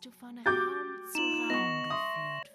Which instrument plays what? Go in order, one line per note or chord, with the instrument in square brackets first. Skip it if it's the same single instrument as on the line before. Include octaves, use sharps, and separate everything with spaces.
[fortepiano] F#4 G4 [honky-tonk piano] D6 G6 A6
[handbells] D#4 F4 [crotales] E7 F#7
[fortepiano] B3 [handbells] D#5 C#6 [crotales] A#6 F#7
[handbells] E5 C6 C#6 [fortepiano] D#6